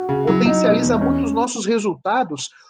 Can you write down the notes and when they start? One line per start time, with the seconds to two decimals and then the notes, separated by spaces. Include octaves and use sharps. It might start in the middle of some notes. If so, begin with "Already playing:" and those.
Already playing: F#4
0.09 C#3
0.27 F#3 E4
0.45 F#3 D#4
0.64 B2
0.82 E2
1.01 E2 C#4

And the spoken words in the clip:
potencializa muito os nossos resultados,